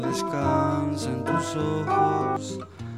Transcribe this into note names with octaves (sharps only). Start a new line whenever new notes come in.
E4
D#4
E4 B4 E5
G3 F#4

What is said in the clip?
descansa en tus ojos